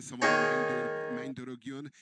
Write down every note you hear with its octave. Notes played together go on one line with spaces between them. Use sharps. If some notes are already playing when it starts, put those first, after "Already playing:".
D#3 A#3 D#4 G#4 C#5